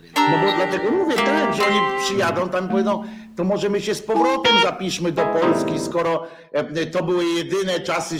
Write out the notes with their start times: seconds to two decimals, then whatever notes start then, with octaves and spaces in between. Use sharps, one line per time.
0.16 D4 G4 A#4 A#5 E6
1.16 G#3 A#3 E4 G4
1.60 C4 G4 C6
2.12 G#2 B2
2.70 A3
4.15 E4 G#5
4.45 A#4
5.18 G#3 E4 G#4 D#5 E5 G#5
5.42 E2 A2 C3 G3 D#4 E4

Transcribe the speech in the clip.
Więc no bo dlatego mówię tak, że oni przyjadą tam i powiedzą, to może my się z powrotem zapiszmy do Polski, skoro e, to były jedyne czasy